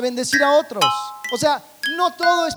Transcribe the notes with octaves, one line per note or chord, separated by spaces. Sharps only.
G6 G#6 A#6 B6
G#5 C6 E6 F#7
B6 G7
G#6 G7
F5 F#6